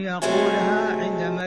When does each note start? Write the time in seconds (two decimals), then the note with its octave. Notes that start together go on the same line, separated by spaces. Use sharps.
0.22 D2 C3 F#3 G#3 A3 G#5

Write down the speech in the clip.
يقولها عندما